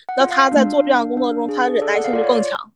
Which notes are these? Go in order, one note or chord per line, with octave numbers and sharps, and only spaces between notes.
F#5
F4
F5
D4
D4
D4
G#4
A4 D5
F#5
F5
F4 D5
C#5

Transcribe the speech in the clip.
那他在做这样工作中，他的忍耐性就更强。